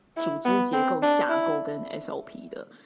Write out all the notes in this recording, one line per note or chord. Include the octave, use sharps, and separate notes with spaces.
E4
B3
C4
D4
E4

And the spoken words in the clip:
组织结构架构跟 SOP 的。